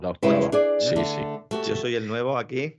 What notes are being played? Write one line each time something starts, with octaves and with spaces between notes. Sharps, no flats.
C#3 G#3 E4 B4
D4 G#4 D5
D3 A3
A3 F#4 G4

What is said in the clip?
La octava. Sí, sí. Yo soy el nuevo aquí.